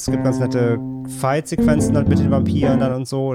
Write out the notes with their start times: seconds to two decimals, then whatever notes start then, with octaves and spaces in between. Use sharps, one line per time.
0.08 C3
1.58 F1 A#3
1.77 D2 G#2 A3 C4
2.06 F#2 A2 E3
2.61 D2 A#2 B3 C4